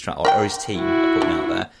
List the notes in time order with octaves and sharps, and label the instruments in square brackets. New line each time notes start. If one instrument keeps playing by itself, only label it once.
[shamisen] A#4 E5 G5
[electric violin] E4 F#4
[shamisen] D4